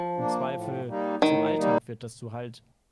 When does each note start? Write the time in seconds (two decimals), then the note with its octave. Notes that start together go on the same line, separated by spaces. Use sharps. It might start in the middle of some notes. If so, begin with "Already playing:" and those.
Already playing: F3
0.17 A#3 D4
0.52 A2
0.87 G3 A#3 D#4
1.22 A2 D#3
1.57 G3 A#3 D#4